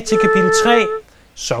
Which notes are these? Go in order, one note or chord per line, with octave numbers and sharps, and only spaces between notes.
A4